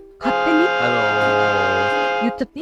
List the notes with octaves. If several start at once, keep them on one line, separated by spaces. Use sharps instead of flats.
G#4 C5 F5